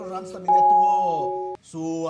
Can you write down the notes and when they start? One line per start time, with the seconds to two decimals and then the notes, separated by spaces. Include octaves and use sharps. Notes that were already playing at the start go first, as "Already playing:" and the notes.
Already playing: F#4 C#5
0.48 F#4 C#5 G#5
1.19 F#4 C#5